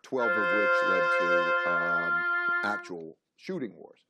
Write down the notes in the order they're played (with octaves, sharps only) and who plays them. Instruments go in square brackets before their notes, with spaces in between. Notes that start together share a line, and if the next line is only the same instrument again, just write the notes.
[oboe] F4 [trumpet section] C5